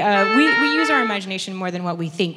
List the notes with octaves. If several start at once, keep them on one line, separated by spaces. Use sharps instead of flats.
A4
A#4
A4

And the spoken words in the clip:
Uh, we we use our imagination more than what we think.